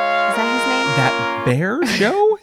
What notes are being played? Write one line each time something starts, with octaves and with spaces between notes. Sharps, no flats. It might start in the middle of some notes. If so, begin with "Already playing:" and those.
Already playing: G#3 F4 C#5 F5
A#4
A#3 C#4 F4